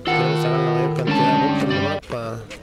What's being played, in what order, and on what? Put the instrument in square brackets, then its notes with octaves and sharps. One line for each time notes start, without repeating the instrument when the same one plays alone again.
[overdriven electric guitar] A2 A4 [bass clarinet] D#3 [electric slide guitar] F4 F#5
[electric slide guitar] D3 G#3 C#4 [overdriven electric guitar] G3 A5
[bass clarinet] G2 [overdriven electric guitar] G4 D5